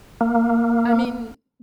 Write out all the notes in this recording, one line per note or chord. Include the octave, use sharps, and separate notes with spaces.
A#3